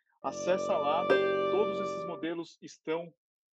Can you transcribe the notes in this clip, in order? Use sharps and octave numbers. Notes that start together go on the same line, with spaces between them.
F#1 D5
G4 C5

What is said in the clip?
Acessa lá, todos esses modelos estão